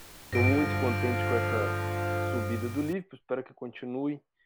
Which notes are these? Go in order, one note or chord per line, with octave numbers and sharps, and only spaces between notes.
G2 D3 F3 A#6 D7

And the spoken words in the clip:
Estou muito contente com essa subida do Liverpool, espero que continue.